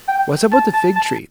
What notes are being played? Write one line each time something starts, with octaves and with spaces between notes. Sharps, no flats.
G5
A5
A5
A5